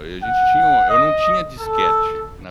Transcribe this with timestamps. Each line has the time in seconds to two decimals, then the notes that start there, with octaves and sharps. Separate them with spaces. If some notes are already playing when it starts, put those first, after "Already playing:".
0.21 F#5
0.88 D#5
1.60 A4